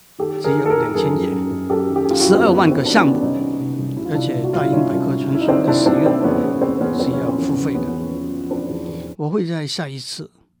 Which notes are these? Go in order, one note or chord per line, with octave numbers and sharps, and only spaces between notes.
D#3 G4 A4
D#3
G#4 A#4
D#3
A4
G#4 A#4
D#3
F#2 G#4 A#4
F#2
F#2
F#2
F#2 G4 A4
D#3
G4
G#4
D#3 F4 G4
E4 F#4
F#2
C4
F#2 B3 C#4
D#3
C4
D#3 D4
B3 C#4
D#3
C2 C#4 D#4
D#3
C3
C2
C3 E4
F4
C3 D4 E4
C3
F#4
C2 F4
E4
C2 C#4 D#4
C2
C2
C2
E4
D#4
D#3 C4 D4
C3 D4 E4
C2 C4 D4
C2 C4
E2 B3 C#4
E2 B3
E2 C4
E2 B3 C#4
F3 C4
C#4
C#3
C4
E2
C#3
E2 B3 C#4
E2
F3
F3
F3 C4 D4
E2
E2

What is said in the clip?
只有两千页，十二万个项目。而且大英百科全书的使用是要付费的。我会在下一次